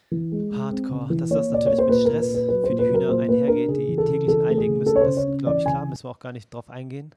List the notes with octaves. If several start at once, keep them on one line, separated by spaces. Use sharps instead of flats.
E3
G#3
G#3
C4
C#3
E3
A#3 C#5
A#2 D5
A#3 C#5
C5
A#2 B4
A#2 A#4
B4
A#2
B4
F#3 B4
C5
A#2
B4
F#3
A#4
A#2 C5
A#3 B4
D4 A#4
C#3 G#4
E3
A4
C#3
E3 A4
A3 A4
G#4
C#3
C#4 A4
C#5
C#3 C5
C#5
C#4
E3 D5
C#3 G#5